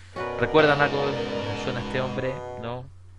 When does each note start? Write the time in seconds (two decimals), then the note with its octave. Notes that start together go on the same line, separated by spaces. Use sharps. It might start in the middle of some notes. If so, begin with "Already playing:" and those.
0.16 B2 C#4 F#4 A#4 B4 D5
0.59 G#2 C#3